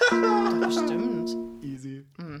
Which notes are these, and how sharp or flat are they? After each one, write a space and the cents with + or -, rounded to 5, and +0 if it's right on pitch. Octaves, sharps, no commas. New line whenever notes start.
A#3 -15 F4 +0